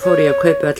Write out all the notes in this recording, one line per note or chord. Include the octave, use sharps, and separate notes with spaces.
C#5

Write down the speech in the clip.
fór í að kaupa all